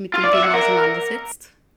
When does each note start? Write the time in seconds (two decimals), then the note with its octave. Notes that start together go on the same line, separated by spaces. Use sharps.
0.14 F4
0.24 D5
0.34 E5
0.44 F#5
0.53 A#4